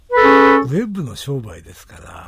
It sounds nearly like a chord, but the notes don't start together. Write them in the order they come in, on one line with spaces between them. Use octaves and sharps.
B4 A4 G#4 C#4